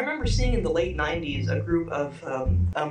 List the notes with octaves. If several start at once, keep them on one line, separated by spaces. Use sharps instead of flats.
E1 G2
C2
E2
G#2 E3
E3
F2 F#3